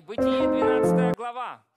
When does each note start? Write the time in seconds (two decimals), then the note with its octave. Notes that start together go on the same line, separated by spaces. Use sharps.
0.18 C4
0.40 D#4
0.62 A4
0.83 F3